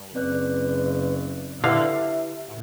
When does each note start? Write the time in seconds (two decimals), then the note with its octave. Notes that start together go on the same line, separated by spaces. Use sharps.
0.15 F#1 C4 B4 D5 F#6
1.64 D3 E4 G4 B4 E5 F5